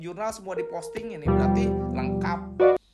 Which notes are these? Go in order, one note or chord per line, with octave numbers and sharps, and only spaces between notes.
A#4
D#2 B2 F3 G3
F#4 B4 D5 D#5 F5